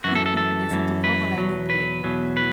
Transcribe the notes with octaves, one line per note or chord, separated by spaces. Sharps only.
F#2 E3 F#4
A4
A4
A4
F#2 E3
B4
E2 B2 F#3
B4
E2 B2 F#3
B4